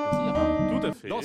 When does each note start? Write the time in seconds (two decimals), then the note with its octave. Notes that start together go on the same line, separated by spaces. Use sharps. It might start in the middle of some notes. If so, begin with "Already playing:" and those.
Already playing: D4
0.12 D3 G3 B3
0.35 D#2 D#4
0.59 D3 G3 B3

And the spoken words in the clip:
plaisir, hein Tout à fait.